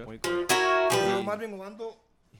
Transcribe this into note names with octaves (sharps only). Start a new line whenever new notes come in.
F3
E4 F#4 A#4 C#5
F3 G3 B4